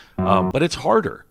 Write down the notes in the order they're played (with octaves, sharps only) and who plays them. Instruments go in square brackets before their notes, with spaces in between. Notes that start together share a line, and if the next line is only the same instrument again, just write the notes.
[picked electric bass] F#2